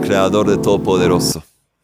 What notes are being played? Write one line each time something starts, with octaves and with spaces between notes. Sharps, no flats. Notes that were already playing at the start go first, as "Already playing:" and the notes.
Already playing: D3 F#3 A3 C4 E4
D2 C3 E3 A3
D2 C3 E3 A3